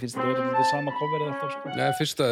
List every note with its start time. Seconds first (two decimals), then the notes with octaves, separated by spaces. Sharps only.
0.15 C4
0.54 A5
0.92 B5
1.29 C#4
1.68 F#5